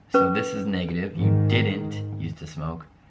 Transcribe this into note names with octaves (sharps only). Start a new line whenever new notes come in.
C#4 B4 C#6
G#2 D#3